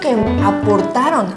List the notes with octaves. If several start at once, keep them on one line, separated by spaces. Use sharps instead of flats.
A3
E2 B3
G2 D4
A2 D4
E4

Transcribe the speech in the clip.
que aportaron